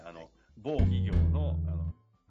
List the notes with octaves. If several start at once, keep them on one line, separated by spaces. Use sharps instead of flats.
F#2 D#3
E2 D3